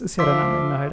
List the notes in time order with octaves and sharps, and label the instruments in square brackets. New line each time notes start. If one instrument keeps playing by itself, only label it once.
[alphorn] F3 [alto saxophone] F4 [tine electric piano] E5 C6 E6 [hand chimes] D6 B6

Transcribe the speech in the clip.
ist ja dann am Ende halt